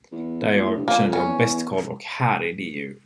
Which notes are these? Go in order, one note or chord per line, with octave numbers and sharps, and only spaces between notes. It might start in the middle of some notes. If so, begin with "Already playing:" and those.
E2
A#2
A2
G2
F2 A#3
F2
C#4
E2
E2